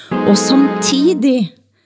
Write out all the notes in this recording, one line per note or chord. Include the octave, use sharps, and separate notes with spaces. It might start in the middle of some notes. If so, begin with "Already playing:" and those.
F#3 G#3 B3 D#4 F4 A4 C5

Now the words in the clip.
og samtidig,